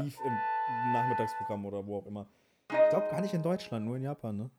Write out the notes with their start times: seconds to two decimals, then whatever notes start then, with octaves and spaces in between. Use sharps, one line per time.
0.19 A4 B4 A5
2.70 G#3 D#4 D#5